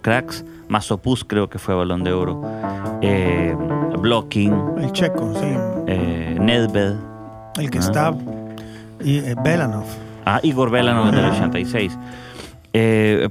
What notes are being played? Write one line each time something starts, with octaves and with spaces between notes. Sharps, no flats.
E3
D3
D3
A2
G2
A2
C3
D3
E3
D3
E3
D3
E3
D3
E3
D3
E3
G3
F#3
E3
G3
F#3
E3
B2
B2
A2
A2
B2
F#3
A2
B2
A2
C3
B2
A2
G2
B2
A2
G2
A2
B2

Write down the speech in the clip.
cracks. Masopus creo que fue balón de oro. Eh, blocking, El checo, sí, eh, Nedved. el que Ah. está, y eh, Belanov. Ah, Igor Belanov en el Ajá. 86. Eh,